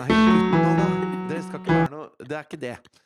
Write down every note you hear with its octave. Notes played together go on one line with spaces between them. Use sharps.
A3
F#3
E3
F#3
E3